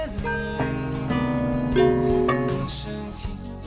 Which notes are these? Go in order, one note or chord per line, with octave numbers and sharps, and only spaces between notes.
A#4 A#5 G6
C3 D#3
D2 B3 D5
F#4 G#4 F5
C3 C#5